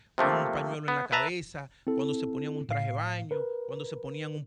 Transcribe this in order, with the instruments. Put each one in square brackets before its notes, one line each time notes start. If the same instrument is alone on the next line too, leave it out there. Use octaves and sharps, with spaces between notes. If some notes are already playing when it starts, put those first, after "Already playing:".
[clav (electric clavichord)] C3 F3 A3 A#3
B3
B4 E5 A5 A#5
[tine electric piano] C4 E4 A4
A2 F5 C7
A#4 B4